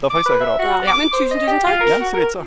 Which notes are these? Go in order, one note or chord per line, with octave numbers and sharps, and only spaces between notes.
D6
B4
E5
F#4
D6
C5
D#5
G4
F4
A#4
F#4
A#4